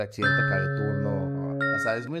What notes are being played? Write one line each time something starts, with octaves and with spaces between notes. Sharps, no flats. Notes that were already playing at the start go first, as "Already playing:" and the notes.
C#3 E6 G6 A6
F6 A#6